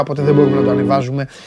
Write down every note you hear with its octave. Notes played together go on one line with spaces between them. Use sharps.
G2 F#4 G#4 B4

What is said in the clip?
οπότε δεν μπορούμε να το ανεβάζουμε.